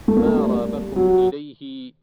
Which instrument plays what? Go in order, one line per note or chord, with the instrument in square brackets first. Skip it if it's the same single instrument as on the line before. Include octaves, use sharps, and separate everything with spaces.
[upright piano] A3
A#3
A3
G3
F#3